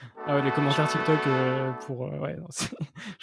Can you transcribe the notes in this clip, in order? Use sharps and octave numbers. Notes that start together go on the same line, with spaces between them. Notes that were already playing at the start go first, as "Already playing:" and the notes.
A3 B3 D4 F#4 A4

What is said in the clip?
Ah ouais, les commentaires TikTok euh, pour. Euh, ouais,